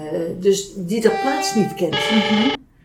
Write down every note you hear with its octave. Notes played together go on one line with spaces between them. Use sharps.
G4
G#4 A4 D5